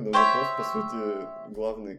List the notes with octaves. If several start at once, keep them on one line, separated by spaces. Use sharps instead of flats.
G4 C5 C#5 E5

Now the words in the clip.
Но вопрос, по сути, главный,